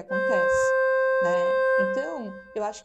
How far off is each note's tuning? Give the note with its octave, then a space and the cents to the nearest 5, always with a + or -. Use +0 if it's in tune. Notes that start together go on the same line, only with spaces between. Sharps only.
C5 +5